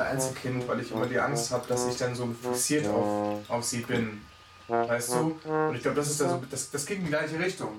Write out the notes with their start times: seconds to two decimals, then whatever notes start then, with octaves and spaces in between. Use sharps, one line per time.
0.16 C3
0.53 B2
0.91 A2
1.29 A#2
1.68 B2
2.44 B2
2.82 G#2
4.70 A#2
5.09 B2
5.47 D#3
6.23 F3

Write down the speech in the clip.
Einzelkind, weil ich immer die Angst habe, dass ich dann so fixiert auf, auf sie bin. Weißt du? Und ich glaube, das ist da so, das, das geht in die gleiche Richtung.